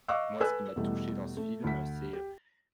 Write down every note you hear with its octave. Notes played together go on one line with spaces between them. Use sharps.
D#5 F5 C#6 D6 E6 F#6
A4 B4 G#5 E6 F#6
E2 B2 G3 A3
A3
D2 B6
G4